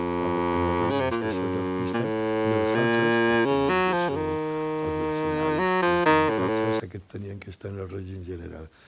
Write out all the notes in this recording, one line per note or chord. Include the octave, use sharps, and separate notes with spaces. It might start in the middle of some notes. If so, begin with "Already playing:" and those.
Already playing: F2
C#3
C3
A#2
A2
F#2
A#2
A2
A#2
C#3
F#3
F3
C#3
D#3
F#3
F3
D#3
A2
F#2
A2